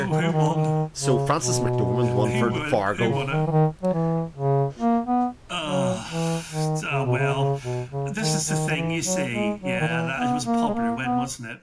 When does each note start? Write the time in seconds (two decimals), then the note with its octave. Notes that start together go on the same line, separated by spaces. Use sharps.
0.11 D#3
0.22 E3
0.33 D#3
0.50 E3
0.53 D#3
0.96 C#3
1.38 B2
3.00 B2
3.08 C#3
3.30 D#3
3.47 E3
3.51 D#3
3.83 F#3
3.94 E3
4.36 C#3
4.79 A#3
5.06 B3
5.64 F#3
6.07 E3
6.48 D#3
6.91 C#3
7.05 B2
7.19 C#3
7.34 C#3
7.62 B2
7.90 C#3
8.19 D#3
8.47 D#3
8.69 D#3
8.76 E3
9.03 F#3
9.32 G#3
9.61 F#3
9.80 D#3
9.88 E3
10.17 B3
10.44 A#3
10.68 G#3
10.74 A#3
11.02 B3